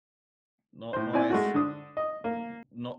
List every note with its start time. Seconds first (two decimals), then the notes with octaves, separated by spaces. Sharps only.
0.93 A2 C5
1.13 C4 E4 D5 G#5
1.30 G#3 A3 F#4
1.54 D3 D4 D#6
1.97 D#5
2.24 A#3